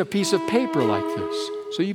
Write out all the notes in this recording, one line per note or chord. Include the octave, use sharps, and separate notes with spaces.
E4
G#4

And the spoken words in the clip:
a piece of paper like this, so you